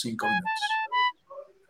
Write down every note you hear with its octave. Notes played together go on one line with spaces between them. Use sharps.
G#5
A5
G#5
A5
B5